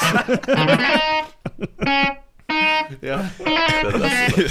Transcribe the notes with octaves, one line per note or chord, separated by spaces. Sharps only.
E3
D#3
E3
B3
C#4
D#4
C#4
D#4
D#4
E4
D#4
C#4
B3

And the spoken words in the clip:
Ja, das